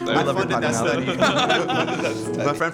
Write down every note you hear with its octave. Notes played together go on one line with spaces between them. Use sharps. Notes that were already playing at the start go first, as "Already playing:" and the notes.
Already playing: C3 F4
F#1
E2
F#1
C3
F#1
E3 F#4
B1
A2
B1 G#4